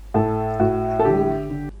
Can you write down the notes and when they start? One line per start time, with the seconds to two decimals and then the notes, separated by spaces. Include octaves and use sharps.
0.14 A2 A4
0.60 A2 F#4
0.99 A4
1.05 D3 G4
1.50 D3